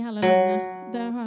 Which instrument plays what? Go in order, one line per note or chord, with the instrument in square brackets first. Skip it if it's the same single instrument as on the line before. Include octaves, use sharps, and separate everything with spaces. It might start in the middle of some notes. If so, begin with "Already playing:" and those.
[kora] F#3